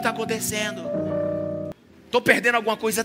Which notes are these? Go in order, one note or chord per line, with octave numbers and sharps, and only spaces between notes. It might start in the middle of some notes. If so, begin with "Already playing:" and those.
Already playing: D2 C#3 F#3 A3 F5 F#5
B1 B2 F#3
E5
D5
G2 D#3 F#3 B3 D#5
D5